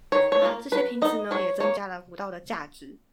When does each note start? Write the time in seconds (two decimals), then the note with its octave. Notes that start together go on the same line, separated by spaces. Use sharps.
0.12 D#3 C#5
0.32 C#5
0.42 A#3 F4
0.72 F#3 B4
1.02 B3 D#4 D#5
1.31 F#3 C#5
1.60 A#3 C#5